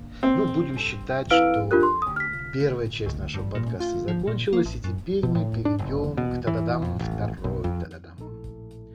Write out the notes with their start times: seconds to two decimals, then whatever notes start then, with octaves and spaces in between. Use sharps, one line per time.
0.23 C4
1.30 E4 B4 F5 E6 F6 D7
1.71 D4 F4 G4 A#4 F#6
1.83 C6
2.02 D#6
2.16 F6 B6
3.06 C#2
3.34 G2
3.55 A#2
3.80 F4
4.08 F3
4.27 A#2
4.53 A#3
4.66 A1
4.84 F#2
5.23 B2
5.35 A2
5.65 D4
5.79 F#1
6.17 B2
6.47 E3
6.82 F2
6.99 A1
7.44 B1
7.64 F2